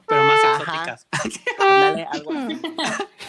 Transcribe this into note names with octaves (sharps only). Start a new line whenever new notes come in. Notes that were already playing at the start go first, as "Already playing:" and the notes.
A4
G4